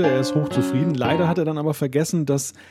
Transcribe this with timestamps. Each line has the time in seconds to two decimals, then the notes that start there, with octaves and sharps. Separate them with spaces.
0.03 D4 C5 C#5 F5 G#5
0.51 F#3 C#4
1.04 F#2 D#3 D#4 A#4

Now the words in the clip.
er. Er ist hochzufrieden. Leider hat er dann aber vergessen, das